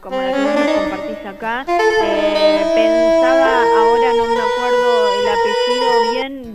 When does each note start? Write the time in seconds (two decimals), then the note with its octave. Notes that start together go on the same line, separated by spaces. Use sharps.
0.11 C4
0.34 C#4
0.45 D4
0.56 D4
0.67 D#4
1.68 F4
1.79 A4
1.90 A4
2.01 E4
2.13 D#4
2.35 D#4
2.57 E4
3.46 A#4
4.36 B4
5.25 A#4
5.48 B4
5.70 B4
5.81 A#4
5.92 A#4
6.03 A#4